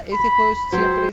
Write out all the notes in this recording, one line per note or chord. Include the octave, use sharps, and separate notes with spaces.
B5
F#3 C4 C5